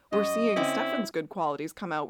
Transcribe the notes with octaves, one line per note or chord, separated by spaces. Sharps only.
F#2 D#5
D3 C4 C#4 E4